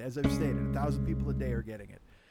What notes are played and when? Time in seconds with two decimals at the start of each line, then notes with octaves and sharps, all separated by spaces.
0.24 C2 G#3 C#4